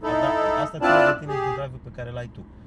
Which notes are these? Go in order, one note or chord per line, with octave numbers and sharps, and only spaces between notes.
D#4 E4 A4
C4 D4 E4 F4 D5 A5
G4 G#4